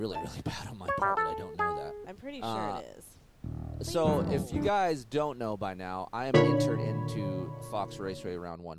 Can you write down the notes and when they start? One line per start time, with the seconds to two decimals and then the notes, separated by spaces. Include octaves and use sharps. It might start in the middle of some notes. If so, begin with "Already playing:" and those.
0.15 A5
0.88 C#5
1.02 G3
1.17 A4
1.59 G#4
3.44 D#1
4.04 D1 F#2 E3 G3
4.52 F1 E2 G2 D4
6.34 A#2 D3 D#3 C#5 B5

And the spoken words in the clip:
really, quick. really bad on my part that I don't know that. I'm pretty sure Uh, it is. So Please if you guys don't know by now, I am entered into Fox Raceway round one.